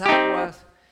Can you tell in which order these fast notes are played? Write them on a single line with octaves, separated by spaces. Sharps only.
G4 D#4 C4